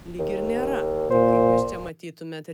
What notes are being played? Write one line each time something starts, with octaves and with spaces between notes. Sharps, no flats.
D#2
A#2 C5